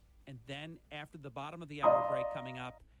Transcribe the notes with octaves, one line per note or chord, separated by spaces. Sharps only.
D5 D#5 F5 A#5 C6 D#6